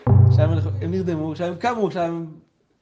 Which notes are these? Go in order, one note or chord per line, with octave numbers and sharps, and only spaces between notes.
G2 B2